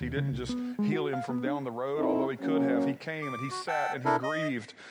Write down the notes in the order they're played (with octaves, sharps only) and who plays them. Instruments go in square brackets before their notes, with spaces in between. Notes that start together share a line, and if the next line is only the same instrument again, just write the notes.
[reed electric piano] D#2
C#3
C2
B3
G#3
F#4
F5
B3
D4
[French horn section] F2 C4 D#4 E4 A4
F#3 A#3 C#4
[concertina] D6
F#4
F#5 G5 A5 E6
D4 E4 A4 A#4
D#5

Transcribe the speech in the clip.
He didn't just heal him from down the road, although he could have. He came and he sat and he grieved